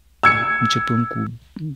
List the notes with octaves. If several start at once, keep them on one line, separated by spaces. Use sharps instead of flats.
E6 G#6 C#7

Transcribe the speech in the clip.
De, începând cu